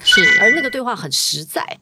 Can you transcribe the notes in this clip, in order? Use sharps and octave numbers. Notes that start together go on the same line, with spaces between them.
F#7
F#6
C#7
B6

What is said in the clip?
是，而那个对话很实在。